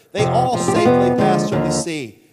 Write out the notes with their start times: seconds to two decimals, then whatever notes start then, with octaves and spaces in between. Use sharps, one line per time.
0.18 F2 C3 F3
0.52 F2 C3 F3
0.60 C4
0.68 G4
0.76 F4
0.85 F2 C3 F3 B3
1.18 D#2 D3 F3 G#3
1.52 D#2 D3 F3